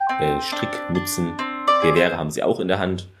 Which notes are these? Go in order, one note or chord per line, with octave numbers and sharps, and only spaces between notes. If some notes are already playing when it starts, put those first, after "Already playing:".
Already playing: G5
C4
D4
D4
C4
D5
G#4
C5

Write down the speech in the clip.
äh, Strickmützen Gewehre haben sie auch in der Hand.